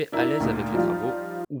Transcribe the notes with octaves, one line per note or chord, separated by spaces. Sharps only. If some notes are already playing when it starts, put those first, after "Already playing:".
D4 E4 A#4
D2 A#2 D#4
F3 G3 D#4 F4